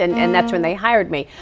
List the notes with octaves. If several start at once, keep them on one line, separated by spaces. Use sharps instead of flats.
A#3